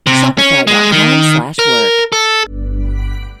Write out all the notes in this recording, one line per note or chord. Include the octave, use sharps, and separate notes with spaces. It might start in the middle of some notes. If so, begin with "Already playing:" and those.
C3
C#4
G#3
D#3
A#4
A4